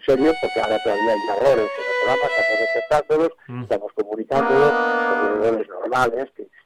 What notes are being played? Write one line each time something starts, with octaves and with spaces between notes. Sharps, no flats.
F#5
A#5
C#5
B4
E5
A#3 B3 D4 D#5